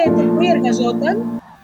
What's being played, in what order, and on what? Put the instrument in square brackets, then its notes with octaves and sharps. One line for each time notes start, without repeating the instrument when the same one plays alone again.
[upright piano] A#2 F3 A3 D4 F4